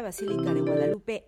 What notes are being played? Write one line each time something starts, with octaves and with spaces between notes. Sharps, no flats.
G4
C3 E3 C4 E4
E4
D4 G4
A4 D5
A4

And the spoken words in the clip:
Basílica de Guadalupe